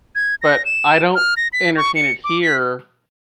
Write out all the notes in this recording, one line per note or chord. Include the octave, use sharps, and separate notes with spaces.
G#6
A#6
E7
F6
A#6
B6
C#6
C#7
D6
B6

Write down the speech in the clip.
But I don't entertain it here